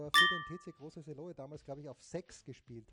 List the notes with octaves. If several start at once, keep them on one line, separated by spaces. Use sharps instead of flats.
D6 A6 A#6 G7